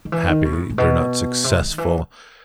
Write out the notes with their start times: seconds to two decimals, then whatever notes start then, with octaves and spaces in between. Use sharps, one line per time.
0.05 D#3
0.12 E3
0.28 D#3
0.45 B2
0.53 A2
0.70 A2
0.78 B2
1.44 C3
1.61 D#3
1.78 E3